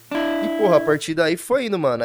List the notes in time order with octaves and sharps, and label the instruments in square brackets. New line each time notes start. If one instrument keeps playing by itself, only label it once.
[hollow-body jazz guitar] D4 E4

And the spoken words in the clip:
E, porra, a partir daí foi indo, mano.